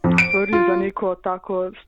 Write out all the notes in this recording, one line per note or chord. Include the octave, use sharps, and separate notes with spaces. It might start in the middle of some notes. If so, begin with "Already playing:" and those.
F2
D7
F4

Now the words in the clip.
stvari za neko tako